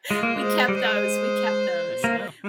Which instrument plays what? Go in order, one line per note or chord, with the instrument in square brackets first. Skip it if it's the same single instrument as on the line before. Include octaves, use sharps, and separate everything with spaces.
[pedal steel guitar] G#3 [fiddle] F4
[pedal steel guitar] A#3
G#3
[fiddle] C5
[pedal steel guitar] G3
[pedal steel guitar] G#3 [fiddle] C5
[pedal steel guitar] A#3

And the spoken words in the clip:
we kept those we kept those There you go.